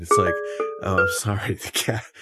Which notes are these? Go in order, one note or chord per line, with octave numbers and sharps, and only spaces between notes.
G#4
D5
A4
B4